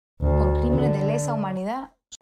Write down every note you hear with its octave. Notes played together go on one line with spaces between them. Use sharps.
D2
D3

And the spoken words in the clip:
por crímenes de lesa humanidad,